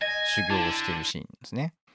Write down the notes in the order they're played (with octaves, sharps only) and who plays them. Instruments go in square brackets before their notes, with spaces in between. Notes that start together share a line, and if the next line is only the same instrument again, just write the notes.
[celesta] D#5 A#6 [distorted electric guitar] G#5
[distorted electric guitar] D3 [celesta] E4 A5 A6